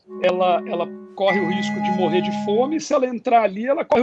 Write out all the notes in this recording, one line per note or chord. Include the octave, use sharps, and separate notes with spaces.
G3 G#3 F#4
A2 D3 G#3 G#5 B6 C7